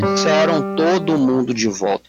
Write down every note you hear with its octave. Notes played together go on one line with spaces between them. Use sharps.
G3